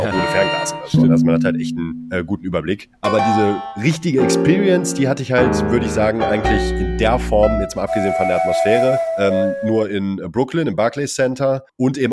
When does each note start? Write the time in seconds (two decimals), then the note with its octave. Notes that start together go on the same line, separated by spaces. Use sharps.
0.12 D3 E3 A#5 F6
0.94 D#3 B3
3.04 C4 F#4
3.19 A3 G5
4.18 F3 A#3 C#4 G4
5.38 D#2 G#2
6.19 D1 C#5 G5
6.44 A#1 F#4 G5 A#6
7.43 E5
7.88 E5 F#5
9.27 C#5